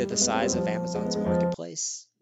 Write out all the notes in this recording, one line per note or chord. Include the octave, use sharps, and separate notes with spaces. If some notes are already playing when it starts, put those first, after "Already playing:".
Already playing: G3
G#3
B3
C4
G3
F3
G#3
B3
G#3
F3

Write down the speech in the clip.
of the size of Amazon's marketplace